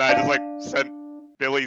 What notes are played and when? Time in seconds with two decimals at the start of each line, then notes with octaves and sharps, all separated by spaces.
0.09 D4 D5 F5 A5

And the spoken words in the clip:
I just like sent Billy